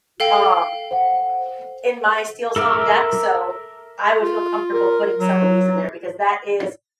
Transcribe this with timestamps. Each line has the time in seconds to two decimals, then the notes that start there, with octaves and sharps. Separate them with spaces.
0.20 A4 F5 G5
0.91 C5 F#5
2.56 A4 A#4 E5 D6 F6
4.21 F4
4.73 A#4
5.19 F#3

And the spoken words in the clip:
um, in my Steel Song deck. So I would feel comfortable putting some of these in there because that is